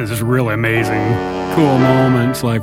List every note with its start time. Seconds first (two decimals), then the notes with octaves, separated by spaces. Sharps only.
0.77 F#2 F#4
1.77 E4 G4 E5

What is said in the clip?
of this really amazing, cool moments. Like,